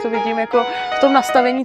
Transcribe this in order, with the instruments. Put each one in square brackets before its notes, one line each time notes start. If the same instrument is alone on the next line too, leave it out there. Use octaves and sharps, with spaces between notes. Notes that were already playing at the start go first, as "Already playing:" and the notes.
Already playing: [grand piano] G#4 A#4
[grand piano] A#4 [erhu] G#5
[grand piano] B4 [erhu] F#5
[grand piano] D#5
D#5
F5